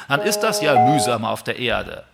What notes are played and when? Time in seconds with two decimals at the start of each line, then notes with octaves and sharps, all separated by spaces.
0.18 G#3
0.76 F#5